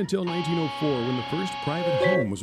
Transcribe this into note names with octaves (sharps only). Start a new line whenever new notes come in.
B2 C#4
C5
F#4 C#5 B6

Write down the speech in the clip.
until 1904 when the first private home was